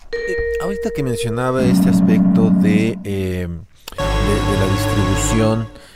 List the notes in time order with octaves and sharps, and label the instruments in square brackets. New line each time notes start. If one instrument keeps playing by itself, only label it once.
[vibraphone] A#4
[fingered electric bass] F#3 G#3 A3 C#4
[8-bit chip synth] G#1 D3 C#5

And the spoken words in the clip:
Eh, ahorita que mencionaba este aspecto de, eh, de, la distribución